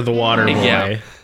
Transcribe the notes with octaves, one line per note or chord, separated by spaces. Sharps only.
B3
C4
D#3 F#3 A#3 C#4 D4 F4